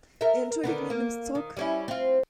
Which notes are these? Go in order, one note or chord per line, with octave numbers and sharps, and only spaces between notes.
A#4 E5
D3 D#3 B3
A#3
D#3
G3 C#4 E4
C4 F4